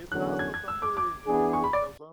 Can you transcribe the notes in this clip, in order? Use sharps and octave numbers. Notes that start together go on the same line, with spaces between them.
E2 D3 F#3 C#4 F#6
G#6
G#6
E6
D6
D6
E3 B3 D4 G#4
C#6
B5
D5